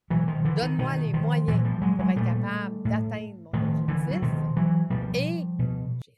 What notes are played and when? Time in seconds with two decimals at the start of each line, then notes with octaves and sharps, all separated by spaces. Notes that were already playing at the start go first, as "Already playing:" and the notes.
0.10 B2 E3 F#3
0.28 D#3 F3
0.45 D3 E3
0.62 D#3
0.79 B2 D#3
1.14 D#3 F3
1.48 A#2 E3 F#3
1.65 F3 G3
1.82 F#3 G#3
1.99 F#3 G#3
2.16 A#2 G3 A3
2.85 A2
3.53 A2 D#3 F3
3.88 D3 E3
4.11 F#3
4.22 B2 D#3 F3
4.56 E3 F#3
4.90 B2 F3 G3
5.59 B2